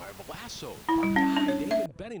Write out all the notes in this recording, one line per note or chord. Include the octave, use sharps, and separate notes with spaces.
E4
G3
C#4
D4
C#5
E5